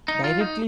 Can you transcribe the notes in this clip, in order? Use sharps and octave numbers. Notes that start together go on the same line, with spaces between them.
D#4
F4
D#4